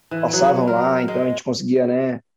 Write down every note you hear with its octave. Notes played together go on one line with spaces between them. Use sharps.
E3
F#3
A#4
G#3